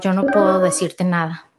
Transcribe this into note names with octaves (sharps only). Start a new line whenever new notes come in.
C#4
G5
D#5
D#4
C#5